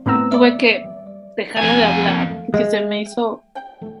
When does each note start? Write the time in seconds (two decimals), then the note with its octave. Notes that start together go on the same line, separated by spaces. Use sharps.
0.06 A2 B3 C4 A#5 E6
1.57 F2 G#5
2.54 G#3